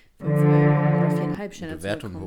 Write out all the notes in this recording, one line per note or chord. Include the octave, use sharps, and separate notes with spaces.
D3 F3